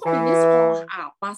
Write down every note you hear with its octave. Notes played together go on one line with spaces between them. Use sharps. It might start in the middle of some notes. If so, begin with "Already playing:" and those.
E3